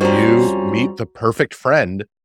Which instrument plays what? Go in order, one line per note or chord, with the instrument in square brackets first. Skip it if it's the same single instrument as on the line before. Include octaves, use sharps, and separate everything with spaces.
[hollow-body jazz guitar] F2 F3 G3 [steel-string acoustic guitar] C#4 C5 [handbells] F#4 A#5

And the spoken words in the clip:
you meet the perfect friend